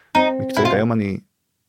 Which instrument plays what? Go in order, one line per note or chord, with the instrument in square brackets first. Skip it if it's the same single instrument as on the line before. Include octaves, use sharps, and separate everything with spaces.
[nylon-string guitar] C4 [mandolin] D#4
[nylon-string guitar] B2 [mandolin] E4
[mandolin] F4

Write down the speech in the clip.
מקצועית היום אני